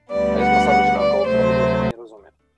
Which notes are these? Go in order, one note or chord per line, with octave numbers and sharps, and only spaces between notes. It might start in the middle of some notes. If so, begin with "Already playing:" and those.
D2 D3 G3 B3 D5
F#5
F#5
D5
D2 C3 F#3 A3 C5